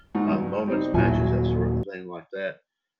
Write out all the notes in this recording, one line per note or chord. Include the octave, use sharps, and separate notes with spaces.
G#2 D#4 F#4
G2
G3 C4 D#4
D#2 A#2 F3 F#3 E4 G#5